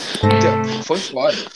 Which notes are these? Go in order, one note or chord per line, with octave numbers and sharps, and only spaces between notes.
G#2 C3 A3 A4 C5 A#6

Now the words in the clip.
foi foda.